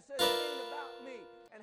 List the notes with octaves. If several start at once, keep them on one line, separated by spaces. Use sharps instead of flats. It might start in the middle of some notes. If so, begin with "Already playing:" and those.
F4 A#4 B4 D5 E5